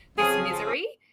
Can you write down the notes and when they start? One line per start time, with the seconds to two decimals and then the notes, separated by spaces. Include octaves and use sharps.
0.17 F2 C#3 F3 G#4
0.50 C#3 F3